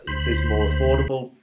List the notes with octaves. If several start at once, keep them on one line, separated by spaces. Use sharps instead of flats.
D2 C5 B5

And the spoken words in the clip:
It is more affordable.